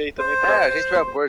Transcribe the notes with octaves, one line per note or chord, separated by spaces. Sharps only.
C5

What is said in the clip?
aí também É, pra. a gente vai pôr,